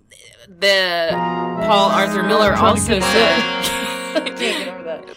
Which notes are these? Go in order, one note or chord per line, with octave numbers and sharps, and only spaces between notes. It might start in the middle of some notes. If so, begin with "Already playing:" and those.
B2 F3 F4 G#4 A#5
G#3 E5
E2 D#4
C#2 F#2 A#2
F#3 A#3 C4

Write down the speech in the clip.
the Paul Arthur Miller also said. Can't get over that.